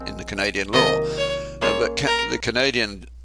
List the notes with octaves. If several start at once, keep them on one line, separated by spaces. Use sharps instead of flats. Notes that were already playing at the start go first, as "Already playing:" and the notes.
Already playing: F3 G#3 C4
C3 D#3 F#3 A#3 F4 D#5
C#5
A#3 C#4 F4 G#4 C5 C#5
A#4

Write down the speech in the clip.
in the Canadian law. Uh, but ca- the Canadian